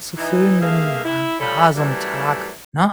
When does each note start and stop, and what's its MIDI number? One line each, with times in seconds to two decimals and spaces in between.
0.17 0.57 52
0.17 0.57 63
0.60 1.01 43
0.60 1.01 57
0.60 1.01 58
0.60 1.01 68
0.60 1.01 76
0.60 1.01 77
1.04 1.35 64
1.40 1.66 53
1.40 1.66 55
1.40 1.66 69
1.40 1.66 73
1.40 1.66 80
1.40 1.66 83
1.76 2.50 42
1.76 2.50 48
1.76 2.50 52
1.76 2.50 55
1.76 2.50 57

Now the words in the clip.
zu füllenden, ja so ein Tag, ne,